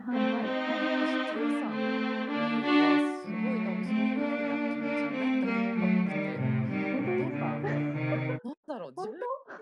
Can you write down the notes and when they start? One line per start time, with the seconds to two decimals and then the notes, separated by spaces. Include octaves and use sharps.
0.13 A3 C4
0.44 C4 D#4
1.38 A#3 D4
1.69 A3 C4
2.32 A#3 D4
2.63 D4 F#4
3.26 F#3 A3
3.88 A3 C4
4.21 A#3 D4
4.83 A#3 D4
5.13 A3 C4
5.45 G3 A#3
5.76 F#3 A3
6.07 D#3 G3
6.39 A2 C3
6.71 D#3 G3
7.01 A2 C3
7.33 A#2 D3
7.65 A#2 D3
7.96 C3 D#3